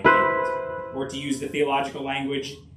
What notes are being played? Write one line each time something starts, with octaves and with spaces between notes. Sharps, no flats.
E4 B4 C5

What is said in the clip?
account. Or to use the theological language,